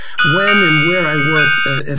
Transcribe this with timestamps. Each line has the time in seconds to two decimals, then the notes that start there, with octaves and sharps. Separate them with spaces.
0.18 D#6 F6 F#6 D#7 F#7
0.47 D#6 G6 C#7 D7 F7
1.18 C#7
1.36 F#6 G6 D#7 F7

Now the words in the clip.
when and where I worked, uh, it